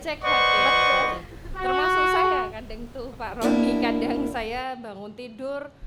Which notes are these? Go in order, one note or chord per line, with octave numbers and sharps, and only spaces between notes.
B4 C5 D5 D#5 F#5 C#6
F#4
B2 A#3 D4 E4